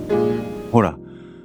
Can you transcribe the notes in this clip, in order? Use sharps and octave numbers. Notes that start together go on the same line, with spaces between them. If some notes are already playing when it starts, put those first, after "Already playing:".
A#2 G#3 G#4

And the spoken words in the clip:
ほら、